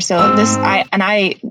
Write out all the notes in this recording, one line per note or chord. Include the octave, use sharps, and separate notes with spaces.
G#2 C4 E6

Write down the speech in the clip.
So this I and I